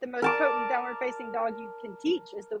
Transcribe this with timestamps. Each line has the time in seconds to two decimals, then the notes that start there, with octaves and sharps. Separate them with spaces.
0.22 A#4 A5 D6